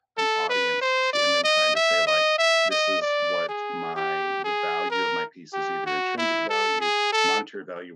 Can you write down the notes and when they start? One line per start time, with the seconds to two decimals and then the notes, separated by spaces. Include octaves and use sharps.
0.18 A4
0.50 B4
0.81 C5
1.13 D5
1.44 D#5
1.75 E5
2.07 D#5
2.38 E5
2.71 D#5
3.02 D5
3.49 G#4
3.96 G4
4.44 G#4
4.90 A#4
5.54 G4
5.86 F#4
6.18 E4
6.49 A4
6.81 G#4
7.12 A4